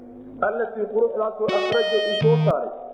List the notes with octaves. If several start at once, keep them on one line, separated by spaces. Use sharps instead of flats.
F#4
D#5
D#3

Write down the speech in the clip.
Allatii quruxdaasoo akraja uu soo saaray